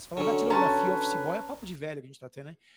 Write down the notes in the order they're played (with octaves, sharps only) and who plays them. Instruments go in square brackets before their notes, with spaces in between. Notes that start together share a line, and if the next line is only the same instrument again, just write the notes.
[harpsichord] D3 F#3 [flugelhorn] C#4
[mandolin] C#4 A5 [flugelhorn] B4 [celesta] A#5 C6 C#6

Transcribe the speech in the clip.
Você fala datilografia, office boy, é papo de velho que a gente tá tendo, hein?